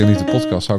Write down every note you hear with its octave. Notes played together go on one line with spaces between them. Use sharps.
D#4
C#4
D#4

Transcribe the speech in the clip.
en Liefde podcast zou